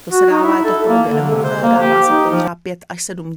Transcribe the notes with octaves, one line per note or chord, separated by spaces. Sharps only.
F#4
D#4
E4
A4
A#3
D3
C3
C5
A#3
G4
D#4
F3